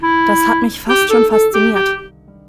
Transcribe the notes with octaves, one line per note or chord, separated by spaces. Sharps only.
E4
G4
A4
A4
G4
G4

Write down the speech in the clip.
das hat mich fast schon fasziniert.